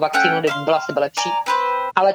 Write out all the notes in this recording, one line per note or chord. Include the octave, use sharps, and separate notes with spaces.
A3 C#4 F#5 G5
E5 F5 C6
D5 G#5 A#5
C4 B4 C5